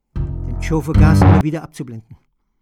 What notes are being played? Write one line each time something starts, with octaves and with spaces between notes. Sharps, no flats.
F1
G2 D3
F#2